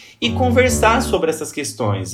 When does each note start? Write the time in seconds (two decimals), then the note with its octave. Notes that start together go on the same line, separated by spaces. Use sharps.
0.22 F#2
0.68 D2